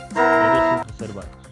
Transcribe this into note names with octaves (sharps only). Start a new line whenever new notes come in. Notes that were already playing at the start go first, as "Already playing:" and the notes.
B3 E4 A#4 C5 A#5